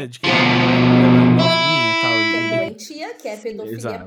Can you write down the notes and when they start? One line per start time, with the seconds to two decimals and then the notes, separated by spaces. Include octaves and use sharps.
0.24 B2 F3
1.40 E4